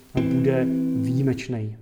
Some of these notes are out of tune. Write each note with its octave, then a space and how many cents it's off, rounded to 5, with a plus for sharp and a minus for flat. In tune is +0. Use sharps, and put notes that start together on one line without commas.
E3 +0 C4 +0